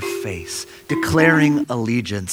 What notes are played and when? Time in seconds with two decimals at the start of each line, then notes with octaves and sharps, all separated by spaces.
0.02 F4 G4
0.89 E4 F#4
1.18 C#4 D#4
1.33 C4 D4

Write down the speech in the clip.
face, declaring allegiance,